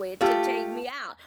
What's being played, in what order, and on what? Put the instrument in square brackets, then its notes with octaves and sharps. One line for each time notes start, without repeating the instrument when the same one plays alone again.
[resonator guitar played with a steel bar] A3 F4 G4